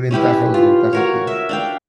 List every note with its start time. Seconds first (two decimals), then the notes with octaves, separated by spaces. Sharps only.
0.11 C#4 E4 G4 B4
0.54 F4
0.93 F#4 A#4 C#5
1.27 E5
1.49 D4 F5 G5